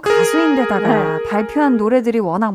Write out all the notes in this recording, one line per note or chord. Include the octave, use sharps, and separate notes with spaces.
G#4 A#4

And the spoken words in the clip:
가수인데다가 발표한 노래들이 워낙